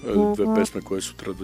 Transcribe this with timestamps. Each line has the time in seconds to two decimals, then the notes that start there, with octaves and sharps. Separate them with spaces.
0.12 G#3
0.42 A3